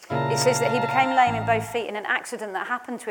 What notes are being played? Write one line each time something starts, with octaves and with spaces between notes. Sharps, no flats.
A#2 C#3 E4 F5 A5 A#5
A1